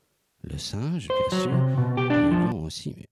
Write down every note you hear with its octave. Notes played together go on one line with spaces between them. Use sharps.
C5
F#3
C3
B2
G4
D4
F3